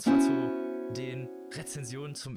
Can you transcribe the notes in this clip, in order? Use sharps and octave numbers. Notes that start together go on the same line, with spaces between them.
B3 C#4 E4 F#4 C5